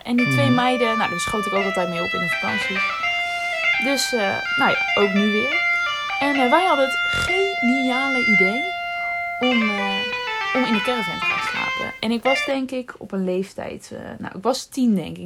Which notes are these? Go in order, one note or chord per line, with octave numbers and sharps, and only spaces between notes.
D5
F5
E5
G5
B4
C5
D5
E5
F5
E5
F5
G5
F5
G5
F5
E5
D5
F5
D5
G5
E5
F5
F5
D5
C5
D5
B4
B4
A4
G4
A4
B4
A4
F4
G4
A4
B4
C5
F5
D5